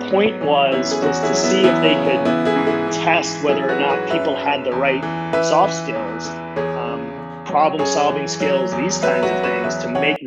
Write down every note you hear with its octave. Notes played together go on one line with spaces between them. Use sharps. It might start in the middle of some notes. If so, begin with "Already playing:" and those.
Already playing: G#2 B3
F#3
E3 C#4
F#2 B3 E4
G#4
E2 C#4 F#4
E4 G#4
F#3
B3 E4
E2 B3 E4
C#4
C#3
C#4
E3 B3 E4
E4 G#4
G#2
E4 G#4
E3
E3
F#3 E4 G#4
F#4 B4
G#2
F#4 B4
F#2 B4 E5
F#2
E2
E3
E3 B4 E5
E3
E2
E3
E2 G#4 C#5
C#3
E2
F#3
F#2 G#4 C#5
E3
F#3
E2
F#3 B4 E5
F#4 B4
F#3
F#4 B4
E2 B4 E5
E3 C#5 F#5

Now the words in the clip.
point was was to see if they could test whether or not people had the right soft skills, um, problem solving skills, these kinds of things to make